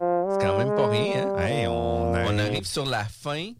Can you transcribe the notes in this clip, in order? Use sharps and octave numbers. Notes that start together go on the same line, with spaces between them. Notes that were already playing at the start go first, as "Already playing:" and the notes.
Already playing: F3
G3
G#3
G3
A#2
G#2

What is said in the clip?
C'est quand même pas rien, hein? Hey, on arrive, on arrive sur la fin.